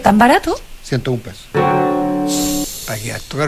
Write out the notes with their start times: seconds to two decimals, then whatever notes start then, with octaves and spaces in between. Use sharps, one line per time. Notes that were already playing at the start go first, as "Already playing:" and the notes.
1.54 D3 F#3 C4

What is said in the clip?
¿Tan barato? 101 pesos. Pagué harto, claro.